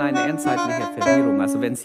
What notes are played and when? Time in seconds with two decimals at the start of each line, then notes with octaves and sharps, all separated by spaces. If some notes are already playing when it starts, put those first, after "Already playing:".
Already playing: D4
0.15 F#4
0.45 D4 F#4
0.56 F4
0.68 E4
0.80 F4
1.01 F4
1.06 C#4 E4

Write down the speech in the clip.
einer endzeitlichen Verwirrung. Also wenn es